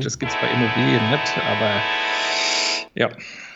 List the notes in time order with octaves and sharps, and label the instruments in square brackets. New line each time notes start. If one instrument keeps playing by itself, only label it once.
[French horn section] F#3 G#3 A3 B3 D#4 E4